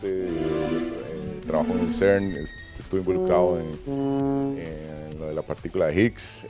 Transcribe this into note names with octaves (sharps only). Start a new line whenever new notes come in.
B3 E4 F4 D5
F#3
A#3 B3 A4
A#6
F#3
C#3